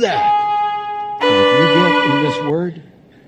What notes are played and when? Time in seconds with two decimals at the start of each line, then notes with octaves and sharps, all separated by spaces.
0.11 G#4
1.21 D4 B4